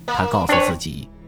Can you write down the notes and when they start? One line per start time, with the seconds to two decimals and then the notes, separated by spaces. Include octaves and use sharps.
0.08 A#3
0.49 C4 D4 B4 C#5